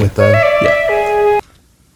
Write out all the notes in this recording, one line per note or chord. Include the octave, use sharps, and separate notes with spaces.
C#5
E5
D5
E5
G#4
G#4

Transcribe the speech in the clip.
with the. Yeah.